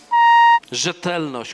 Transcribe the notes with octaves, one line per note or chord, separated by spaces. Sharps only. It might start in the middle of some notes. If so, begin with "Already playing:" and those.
A#5